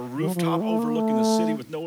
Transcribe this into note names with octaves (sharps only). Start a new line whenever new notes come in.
D#3
F#3
F3
E3
A3
A#3
A3